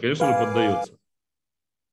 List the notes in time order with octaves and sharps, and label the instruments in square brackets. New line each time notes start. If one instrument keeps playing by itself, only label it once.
[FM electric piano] B4 F5 G#5 D6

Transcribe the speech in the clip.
Конечно же, поддается.